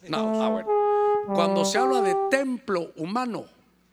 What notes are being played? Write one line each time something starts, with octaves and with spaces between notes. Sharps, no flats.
A3
G#4
G3
G4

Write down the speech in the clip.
naos. Ah, bueno. Cuando se habla de templo humano,